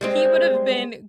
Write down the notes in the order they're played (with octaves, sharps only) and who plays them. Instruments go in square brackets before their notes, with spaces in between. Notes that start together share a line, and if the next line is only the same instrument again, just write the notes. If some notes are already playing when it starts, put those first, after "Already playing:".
[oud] G3 G#3 C4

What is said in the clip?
he would have been